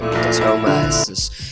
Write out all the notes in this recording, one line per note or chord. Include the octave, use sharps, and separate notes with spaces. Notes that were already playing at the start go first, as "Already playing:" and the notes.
Already playing: A#2 A3 E4
A#1
E4
D3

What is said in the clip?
invitación. Ma, es, es